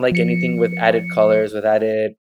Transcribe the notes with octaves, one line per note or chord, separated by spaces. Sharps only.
F3 C#7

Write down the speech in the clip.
like anything with added colors, with added